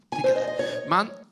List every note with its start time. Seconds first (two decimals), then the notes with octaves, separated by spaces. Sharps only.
0.12 G#5
0.24 C5
0.36 D#5
0.47 D#5
0.59 C#5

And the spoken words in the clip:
Slik er det. Men